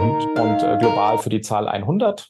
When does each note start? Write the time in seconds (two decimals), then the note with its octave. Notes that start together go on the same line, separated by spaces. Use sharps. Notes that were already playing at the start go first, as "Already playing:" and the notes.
Already playing: D#4 A#4
0.36 F5
0.83 A#4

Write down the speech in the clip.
und, und äh, global für die Zahl 100.